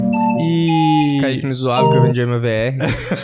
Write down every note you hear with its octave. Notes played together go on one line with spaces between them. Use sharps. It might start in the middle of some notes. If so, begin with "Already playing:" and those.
Already playing: B2 G3 A#3
A5
G#5
C3 D#3 G#3 A#5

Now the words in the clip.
E. Kaique me zoava que eu vendia meu VR.